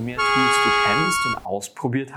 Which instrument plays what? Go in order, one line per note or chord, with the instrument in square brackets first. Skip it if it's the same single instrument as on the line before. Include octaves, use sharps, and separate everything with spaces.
[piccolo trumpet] G#4 [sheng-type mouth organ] C#6 F6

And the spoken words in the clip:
mehr Tools du kennst und ausprobiert